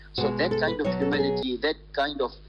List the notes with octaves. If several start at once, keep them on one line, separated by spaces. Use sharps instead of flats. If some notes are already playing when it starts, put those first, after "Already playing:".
B2 G#3 F#4
A4
B4
B2 F#3 C#5
A4
A4
G#4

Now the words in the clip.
So that kind of humility, that kind of